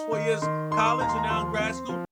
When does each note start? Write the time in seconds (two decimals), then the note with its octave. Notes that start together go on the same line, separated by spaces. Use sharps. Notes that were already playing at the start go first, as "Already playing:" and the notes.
Already playing: D#4
0.12 D#3
0.42 D#3 C6
0.71 D#4 C6
0.79 D#6
0.86 C6
1.00 D#2 A#5
1.09 C6
1.18 A#5
1.30 F3 C6
1.59 C4
1.89 F3